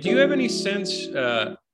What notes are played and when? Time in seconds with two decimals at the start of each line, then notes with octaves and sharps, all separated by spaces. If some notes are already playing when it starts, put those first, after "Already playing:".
0.04 F3 G#3 C#4 E4 F#4 D5